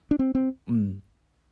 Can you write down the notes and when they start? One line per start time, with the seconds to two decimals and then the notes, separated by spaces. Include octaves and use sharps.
0.11 D4
0.19 C4
0.35 C4